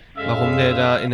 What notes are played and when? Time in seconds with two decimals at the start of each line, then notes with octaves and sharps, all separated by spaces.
0.17 F#2 C#3 G#3 A4 E5 F5